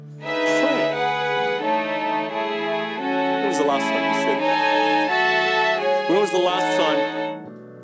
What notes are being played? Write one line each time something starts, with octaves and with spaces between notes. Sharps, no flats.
D#4 G#4 B4 E5
G#4 B4 F#5
A3 D#4 A4 C#5
A3 E4 G#4
C#4 F#4 A4
A3 C#4 E4 G#4
D#4 A4 C#5 G#5
F#4 A4 E5 A5
G#4 C#5 G#5
D#4 A4 C#5 F#5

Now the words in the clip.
prayer. When was the last time you said that? When was the last time